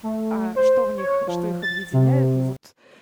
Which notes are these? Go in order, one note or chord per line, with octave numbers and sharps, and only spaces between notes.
A3
C5
C#5
F3
A6
C3